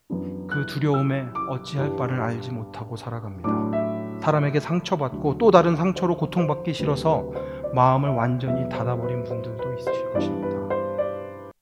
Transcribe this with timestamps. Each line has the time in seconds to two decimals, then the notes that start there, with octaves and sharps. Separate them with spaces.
0.10 F#2 E3 B3 D4
0.51 F#6
0.94 E6
1.35 D6
1.77 G2 E3 G3 D4
3.44 A2 F#3 A3 D4 D6
3.73 E5
5.12 D2 D3 F#3
5.96 C5
6.38 C5
6.79 D2 C3 F#3 A3 B4
7.07 B4
7.35 C5
7.64 D5
8.06 E5
8.47 E2 B2 F#3 B3 E5
8.75 C5
9.03 B4
9.30 C5
9.59 B4
9.87 C5
10.15 G2 E3 B3 D4 D5
10.43 B4
10.70 C5
10.98 D5